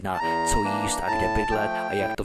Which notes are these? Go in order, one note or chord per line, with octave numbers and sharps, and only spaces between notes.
A5
E2 A#5
E3 A#3 D4
A2 A5
F3 A3 G5
A2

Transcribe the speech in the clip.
na co jíst a kde bydlet a jak to